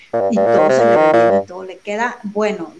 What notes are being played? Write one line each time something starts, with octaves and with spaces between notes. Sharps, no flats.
A#2
G2
G2
A#2
D#3
C3
A#2
D#3
A#2
G2